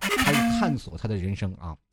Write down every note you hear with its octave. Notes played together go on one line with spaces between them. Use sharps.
G3
G#4
C4
G3
A#3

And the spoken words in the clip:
开始探索他的人生啊，